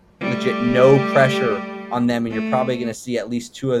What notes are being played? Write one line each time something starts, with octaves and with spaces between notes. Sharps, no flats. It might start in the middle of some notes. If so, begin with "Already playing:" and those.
G3 A3 G4
A3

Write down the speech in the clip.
legit no pressure on them, and you're probably going to see at least two of